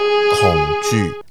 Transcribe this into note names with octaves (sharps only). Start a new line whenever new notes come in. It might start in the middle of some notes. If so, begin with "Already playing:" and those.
Already playing: G#4